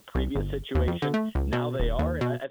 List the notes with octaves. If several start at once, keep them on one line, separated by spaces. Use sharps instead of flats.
C2
G1
D#2
F2
D3
A3
C#2
B2
D#1
D#2
B2